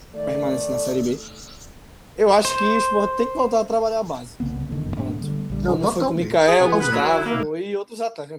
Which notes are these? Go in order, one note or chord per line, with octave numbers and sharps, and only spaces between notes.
D#3 A3 D5
C5
C2 C#3 A#3 B3
E1 D3 D#3
F#1 F#2
A2 A3 B3 D4
D3 G3
A#1 G3
G#4
B3
B4
F#3
E4
A#3